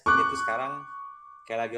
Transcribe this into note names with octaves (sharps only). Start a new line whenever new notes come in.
C#6 D6 F#6